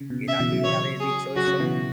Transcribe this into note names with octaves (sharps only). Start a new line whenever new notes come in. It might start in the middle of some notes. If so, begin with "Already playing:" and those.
Already playing: C#3
B2
C#3 E5
B2 E3
C#3 F#3
C#5
G#4
C#3 F#3 F#4
C#3
B2 E3